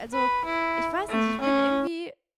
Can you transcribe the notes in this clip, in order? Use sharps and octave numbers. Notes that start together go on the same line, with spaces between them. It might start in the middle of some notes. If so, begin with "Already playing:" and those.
B4
E4
A3
C#4